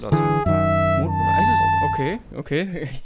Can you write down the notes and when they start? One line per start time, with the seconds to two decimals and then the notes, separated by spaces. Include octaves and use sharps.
0.12 D3 E3 G#4
0.46 F#2 D#3 E5
1.09 A5